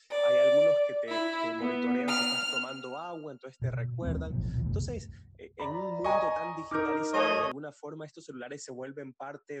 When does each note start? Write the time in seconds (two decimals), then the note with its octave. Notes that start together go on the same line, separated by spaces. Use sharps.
0.12 D5
1.09 E4
1.59 B3
2.08 F6
3.62 B2
4.02 D#2 E3 A3 C4
4.30 A1 B2 F3
4.54 A#1 D#2 B2 E3
4.65 C2 F#2 A3
5.60 D5 A#5 B5
6.04 D#5 G#5 A#5 C#6
6.71 D#4 A#4 D6 F6 G6
7.13 A3 C#5 D#5